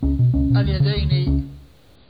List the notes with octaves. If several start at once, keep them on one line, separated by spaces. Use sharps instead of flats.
C#2 C#4
B2
C#2 C#4
B2
D2
C#3
D2
C#3
C#2 C#4